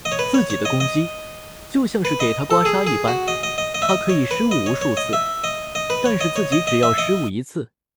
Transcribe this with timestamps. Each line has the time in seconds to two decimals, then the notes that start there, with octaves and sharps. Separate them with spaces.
0.05 D#5
0.12 C#5
0.19 B4
0.34 C#5
0.50 C#5
0.65 D#5
0.80 D#5
2.05 B4
2.20 D#5
2.51 A4
2.65 G#4
2.87 G#4
3.08 F#4
3.28 D#5
3.43 D#5
3.58 D#5
3.75 D#5
3.82 E5
3.89 D#5
4.10 C#5
4.31 B4
4.51 D#5
4.66 C#5
4.82 C#5
4.97 D#5
5.13 E5
5.44 D#5
5.75 D#5
5.90 B4
6.06 C#5
6.21 D#5
6.36 C#5
6.52 D#5
6.67 D#5
6.83 E5
6.98 D#5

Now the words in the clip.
自己的攻击就像是给他刮痧一般，他可以失误无数次，但是自己只要失误一次